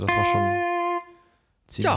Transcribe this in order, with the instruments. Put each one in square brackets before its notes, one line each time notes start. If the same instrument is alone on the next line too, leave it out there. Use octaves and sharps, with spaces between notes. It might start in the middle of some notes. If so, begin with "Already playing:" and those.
[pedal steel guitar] F4